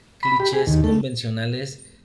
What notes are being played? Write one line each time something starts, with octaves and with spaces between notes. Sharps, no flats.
B5
G4
G#4
D#2
A3